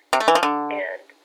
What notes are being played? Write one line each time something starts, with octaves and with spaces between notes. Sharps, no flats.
C3
A3
E3
F3
D3